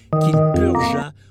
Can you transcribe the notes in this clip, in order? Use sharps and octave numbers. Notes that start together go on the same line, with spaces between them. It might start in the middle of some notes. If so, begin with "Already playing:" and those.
D#3
D#3
F2
A#3